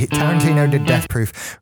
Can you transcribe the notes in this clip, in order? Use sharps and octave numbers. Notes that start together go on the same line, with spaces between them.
D3
E3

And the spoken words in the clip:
Tarantino did Death Proof.